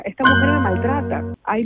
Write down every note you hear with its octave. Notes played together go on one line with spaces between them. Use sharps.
F#2 A#3 C6 F#6 G6